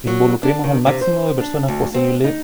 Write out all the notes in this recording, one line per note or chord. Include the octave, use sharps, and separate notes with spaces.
F#3
D4
D#3
C3
C5
D4
D2
C4
D#4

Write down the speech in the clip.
involucremos al máximo de personas posible,